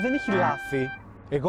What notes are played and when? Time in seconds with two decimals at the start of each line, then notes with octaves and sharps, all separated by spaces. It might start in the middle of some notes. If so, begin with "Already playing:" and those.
Already playing: G5
0.27 A#2 A3 C4